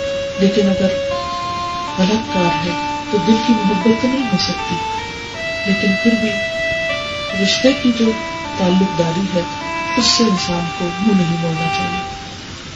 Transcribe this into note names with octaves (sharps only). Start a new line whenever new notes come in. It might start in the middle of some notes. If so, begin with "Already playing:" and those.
Already playing: C#5
C#5
F4
D4
D4
D4
D4
E4
G4
A4
A#4
E5
E5
D5
E5
D5
E4
D4
D4
E4
F4
G4
G4